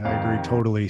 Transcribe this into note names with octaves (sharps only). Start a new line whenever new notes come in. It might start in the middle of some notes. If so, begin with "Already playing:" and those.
F2 C3 D#3 F5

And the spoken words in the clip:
I agree totally.